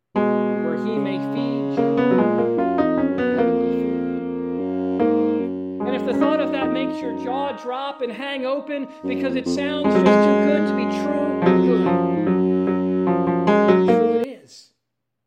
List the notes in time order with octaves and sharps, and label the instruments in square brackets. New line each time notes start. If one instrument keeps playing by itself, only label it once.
[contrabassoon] B2 [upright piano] G#3
[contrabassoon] B2
C#3
C#3
[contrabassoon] C#3 [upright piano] A#3
[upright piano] B3
F#3
[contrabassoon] A#2 [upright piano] G#3
[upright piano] A#3
[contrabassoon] F#2 [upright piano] F4
[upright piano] D#4
[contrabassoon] F2
[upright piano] C#4
[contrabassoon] F#2
[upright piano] B3
[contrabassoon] F#2
[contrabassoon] F2 [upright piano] A#3
[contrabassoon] F2
F#2
[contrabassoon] G#2 [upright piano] A#3
[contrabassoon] F#2
[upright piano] G#3
C#4
D#4
[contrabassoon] F2 [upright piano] D#4
[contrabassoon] F#2
F#2
F2
F2
F#2
[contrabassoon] F2 [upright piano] G#3
[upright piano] F#3
G#3
[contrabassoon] F#2
G#2
F#2
[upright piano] F3
[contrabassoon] F2 [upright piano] F#3
[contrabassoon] F#2 [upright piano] F3
[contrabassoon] G#2
[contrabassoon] F#2 [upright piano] F#3
[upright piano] F#3
F3
F3
G#3
F#3
[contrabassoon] G#2 [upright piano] A#3